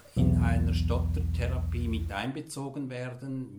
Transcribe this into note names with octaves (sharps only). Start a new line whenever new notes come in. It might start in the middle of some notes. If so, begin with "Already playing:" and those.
B1 E2